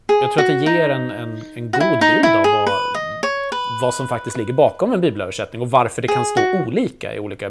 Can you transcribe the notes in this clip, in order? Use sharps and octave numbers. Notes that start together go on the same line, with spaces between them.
G#4
F#4
D#4
F#4
E4
D#4
E4
G#4
B4
D#5
C#5
B4
G#4
F#4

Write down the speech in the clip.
jag tror att det ger en, en, en god bild av vad, vad som faktiskt ligger bakom en bibelöversättning och varför det kan stå olika i olika